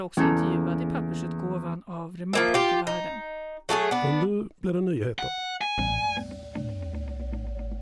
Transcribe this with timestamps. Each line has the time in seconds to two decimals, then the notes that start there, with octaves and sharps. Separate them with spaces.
0.17 E2 C#3 A#3 A4
2.33 F3 A#3 E5
2.54 F4 G4
2.87 D#4
3.69 F#3 A3 F#4 G#4
3.91 B3 D4
5.19 F#5
5.61 G#5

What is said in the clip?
också intervjuad i pappersutgåvan av Reumatikervärlden. Och nu blir det nyheter.